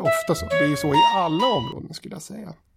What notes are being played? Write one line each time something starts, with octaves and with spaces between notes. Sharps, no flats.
E5
C#5
A#5
B5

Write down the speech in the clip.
ofta så, det är ju så i alla områden skulle jag säga.